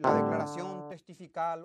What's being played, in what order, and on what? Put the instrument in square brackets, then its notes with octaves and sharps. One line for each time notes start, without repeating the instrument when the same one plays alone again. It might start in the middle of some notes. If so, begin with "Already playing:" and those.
[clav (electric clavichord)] C3
[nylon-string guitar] A2 G3 C4 G4 [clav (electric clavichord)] D3